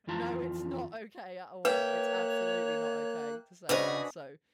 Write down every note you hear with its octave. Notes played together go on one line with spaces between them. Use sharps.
F2 E3 F4 A5 A#5
A#3 B4 C#5 E5 G5 F#6
C#3 D4 F#4 G#4 B4 C5 D#5 B5